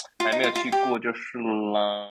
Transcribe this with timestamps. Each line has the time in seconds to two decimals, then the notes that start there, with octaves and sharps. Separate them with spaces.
0.20 F4
0.32 D#4
0.44 F4
0.56 F4
0.72 G4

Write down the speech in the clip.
还没有去过就是啦。